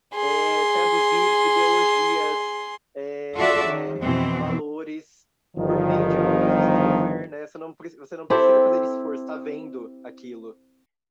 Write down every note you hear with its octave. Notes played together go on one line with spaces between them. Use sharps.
G#4 C6
F4 F#4 A4 D5 E5
D#3
F2 B2 E3 C4
G1 D#3 F3
C4 E4 G4 A4